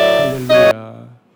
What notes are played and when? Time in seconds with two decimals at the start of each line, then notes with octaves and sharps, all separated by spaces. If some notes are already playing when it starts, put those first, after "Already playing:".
Already playing: A2 F#3 D5 E5
0.50 C#3 F#3 C#5 D#5